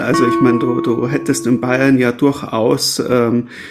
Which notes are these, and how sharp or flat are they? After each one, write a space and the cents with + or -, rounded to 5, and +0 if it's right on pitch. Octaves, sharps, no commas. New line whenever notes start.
E4 +35 C#6 +0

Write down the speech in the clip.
Also ich meine, du, du hättest in Bayern ja durchaus ähm,